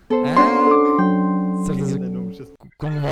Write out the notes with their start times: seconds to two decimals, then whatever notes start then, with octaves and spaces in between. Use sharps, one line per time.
0.10 B3 A4 C5
0.37 C#4 D4 F#4 C6
0.67 A4 D6
0.98 F#3 G5